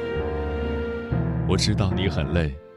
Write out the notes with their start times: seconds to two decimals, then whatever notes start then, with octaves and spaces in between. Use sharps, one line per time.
0.16 D2 D3
1.10 C#2 B2 E3 F3
1.91 E2 A#2 F3 F#3
2.07 D2 C#3